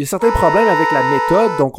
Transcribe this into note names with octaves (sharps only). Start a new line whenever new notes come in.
A4 B4 A#5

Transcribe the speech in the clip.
y a certains problèmes avec la méthode, donc